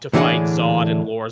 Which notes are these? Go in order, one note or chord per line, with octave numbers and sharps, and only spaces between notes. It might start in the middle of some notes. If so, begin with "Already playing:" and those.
A2 D3 E3 D4 G#4 F#5